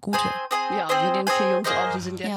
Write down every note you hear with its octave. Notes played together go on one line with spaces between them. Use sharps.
C4 G#4 C5 G#5
C4 G#4 C5 G#5
C4 G#4 C5 G#5
C4 G#4 C5 G#5
A#3 G#4 C5 D#5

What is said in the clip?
Gute. Ja, wir den vier Jungs auch, die sind ja, Ja.